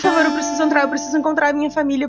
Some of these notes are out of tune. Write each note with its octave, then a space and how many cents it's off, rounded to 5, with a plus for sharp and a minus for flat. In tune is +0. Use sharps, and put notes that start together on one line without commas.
D4 +0 F4 -45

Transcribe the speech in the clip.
favor, eu preciso entrar, eu preciso encontrar a minha família,